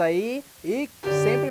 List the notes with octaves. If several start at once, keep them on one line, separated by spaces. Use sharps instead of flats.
F#2 D3 D#3 G4